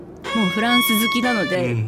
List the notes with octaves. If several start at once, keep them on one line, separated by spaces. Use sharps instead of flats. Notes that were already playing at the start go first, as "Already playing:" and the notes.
C#5
C#6
D5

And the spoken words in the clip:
もうフランス好きなので、うん。